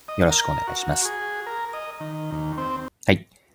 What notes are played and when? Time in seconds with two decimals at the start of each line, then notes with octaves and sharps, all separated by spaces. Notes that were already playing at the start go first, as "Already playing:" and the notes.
0.08 D#5
0.30 A#4
0.67 F#4
1.05 G#4
1.47 A#4
1.73 D#5
2.00 D#3
2.32 D#2
2.57 C4